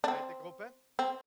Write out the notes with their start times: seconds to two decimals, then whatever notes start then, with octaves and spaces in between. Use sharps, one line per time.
0.04 D4
0.08 C4
0.99 C4